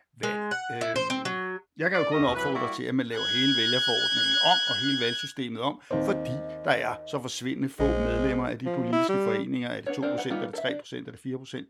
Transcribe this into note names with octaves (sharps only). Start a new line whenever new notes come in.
G#3
F#5
E4
C5
C4
F#3
D5
E3 G#3 A#3 C#4 G4 D#5
C3 E3 F#3 B4
G3 A#3 E4 F#4 D5
F#6 G#6
D#2 C4 D#5
A#1 G#3 C5
F3
E4
G3
B3 D4 C#5
B3 C4 D4 A#4 C5
B4 F#5
G3 A#3 B3 D#4 F4
A4 E5
D4